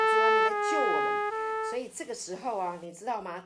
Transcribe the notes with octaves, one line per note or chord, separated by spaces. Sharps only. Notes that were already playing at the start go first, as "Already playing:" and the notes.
Already playing: A4
G#4
A4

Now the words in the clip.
主啊，你来救我们！所以这个时候啊，你知道吗？